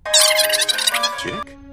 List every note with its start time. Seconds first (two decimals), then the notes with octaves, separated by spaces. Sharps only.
0.05 D#4 D#5 G#5 C6
0.42 D#4 G#4 G6
0.71 A3 C4 F#6 G6
0.91 A#3 D5 B5
1.12 C#5
1.27 D5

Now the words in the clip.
Chick?